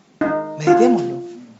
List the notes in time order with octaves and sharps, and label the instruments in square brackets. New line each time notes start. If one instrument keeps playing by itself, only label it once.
[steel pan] D#4
F4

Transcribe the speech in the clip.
Meditémoslo,